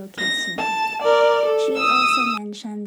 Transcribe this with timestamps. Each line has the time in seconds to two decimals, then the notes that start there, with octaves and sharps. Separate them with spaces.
0.18 A#6
0.58 A5
1.02 A#4 D5
1.46 A4
1.75 D#6 E6